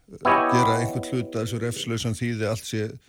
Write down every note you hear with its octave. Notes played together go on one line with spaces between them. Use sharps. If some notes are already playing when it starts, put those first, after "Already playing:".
B3 E4 G4 C#5 D#5 G#5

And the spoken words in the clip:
gera einhvern hlut að þessu refslausan þýði allt sé